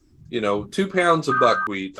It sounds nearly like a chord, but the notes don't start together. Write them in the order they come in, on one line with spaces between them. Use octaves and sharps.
D#6 G6 F#6 D6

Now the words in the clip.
you know, two pounds of buckwheat.